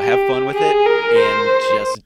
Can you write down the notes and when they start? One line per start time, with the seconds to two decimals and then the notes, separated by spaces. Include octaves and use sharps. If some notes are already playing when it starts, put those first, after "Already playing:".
Already playing: G4
0.55 G#4
0.86 A#4
1.18 C5